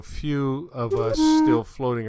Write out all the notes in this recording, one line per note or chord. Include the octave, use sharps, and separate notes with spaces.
G4
G#4
A4
C#5
D#4